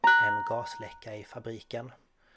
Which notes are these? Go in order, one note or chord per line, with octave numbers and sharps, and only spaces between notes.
A#5 F#6